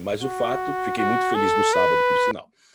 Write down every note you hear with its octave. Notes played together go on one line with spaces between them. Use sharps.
F#4
F#4
A4
B4